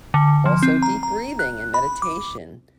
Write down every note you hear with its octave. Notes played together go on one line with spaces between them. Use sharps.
D3
F3
C4
A#5
A#5
F#6
B5
D6